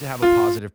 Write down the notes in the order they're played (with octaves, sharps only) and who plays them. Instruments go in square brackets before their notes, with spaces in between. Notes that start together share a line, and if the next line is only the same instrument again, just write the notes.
[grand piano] F4